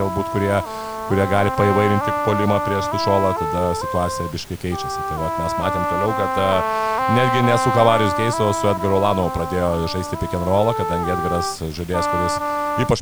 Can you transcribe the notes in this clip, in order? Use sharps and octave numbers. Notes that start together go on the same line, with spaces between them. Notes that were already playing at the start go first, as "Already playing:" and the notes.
Already playing: E4
A3
C4
C4
D4
D4
E4
A4
C5
G4
E4
D4
C4
A3
C4
C4
D4
E4
E4
C4
D4
E4
A4
G4
D4
D4